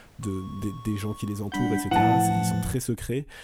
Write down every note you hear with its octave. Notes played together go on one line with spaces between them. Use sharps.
C#6
G3 D4 F#5 B5 G6
A2 E3 F3 A3 F#5 A5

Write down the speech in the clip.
de, des- gens qui les entourent, etc. Ils sont très secrets,